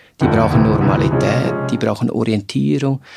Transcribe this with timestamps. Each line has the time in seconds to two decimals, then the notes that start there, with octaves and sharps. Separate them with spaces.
0.21 G1 F2 D3 F3 A3
0.50 D2 C3 E3
0.81 D2 C3 E3
1.11 C3 F3 G#3 C#4
1.42 C3 F3 G#3 C#4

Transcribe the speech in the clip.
die brauchen Normalität, die brauchen Orientierung.